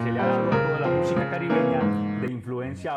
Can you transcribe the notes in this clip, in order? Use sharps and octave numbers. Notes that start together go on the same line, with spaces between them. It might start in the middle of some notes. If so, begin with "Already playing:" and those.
Already playing: A#2
G3 C4
C#3 A#4
F3 C4
C#3
E3 A#3 C#4
G#2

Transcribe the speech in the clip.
se le ha dado a toda la música caribeña de influencia